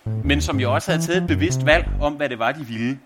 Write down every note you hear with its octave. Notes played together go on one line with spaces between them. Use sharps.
A2
D#2
G#2
E3
F3
F#2
C3
G#1
G1